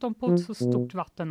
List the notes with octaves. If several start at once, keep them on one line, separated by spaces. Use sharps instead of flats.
F3
B2